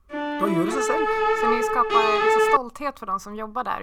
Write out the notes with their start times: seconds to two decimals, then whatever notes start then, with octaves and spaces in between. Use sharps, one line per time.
0.11 D4
0.41 E4
0.71 A4
1.90 G#4
2.20 A4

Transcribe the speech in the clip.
Da gjør det seg selv. Så ni skaper liksom stolthet for de som jobber der.